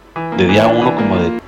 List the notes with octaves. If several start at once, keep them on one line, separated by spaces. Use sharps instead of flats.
E3
A#3
E3
D4
E3
A#3
F4